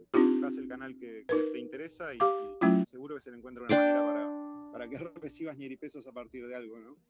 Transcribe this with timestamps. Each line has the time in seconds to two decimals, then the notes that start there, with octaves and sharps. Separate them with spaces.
0.14 C4 D4 D#4 F4 G4
1.29 D#4 A#4 B4
2.20 G4 F5 D6
2.61 F#3 A3 C#4 E4 F4
3.69 D4 G5 C6 D6